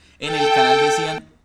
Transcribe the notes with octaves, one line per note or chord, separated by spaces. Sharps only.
A4 G5